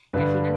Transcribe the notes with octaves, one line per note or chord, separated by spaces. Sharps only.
G2 D3 B4